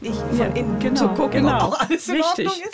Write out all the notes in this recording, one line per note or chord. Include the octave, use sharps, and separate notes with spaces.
D#2 C#3 G#3 A#3
G#3 A#3
C#2 B2